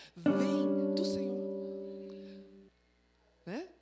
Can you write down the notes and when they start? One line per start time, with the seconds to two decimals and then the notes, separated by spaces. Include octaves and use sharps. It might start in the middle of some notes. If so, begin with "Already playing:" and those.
0.26 G3 C#4 D4